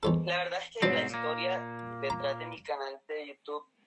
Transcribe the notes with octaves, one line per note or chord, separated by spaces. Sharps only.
E2 G#2 A4
G#2 B2 F#3 C4 D4
A#2 A#3
A#5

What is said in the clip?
la verdad es que la historia detrás de mi canal de YouTube,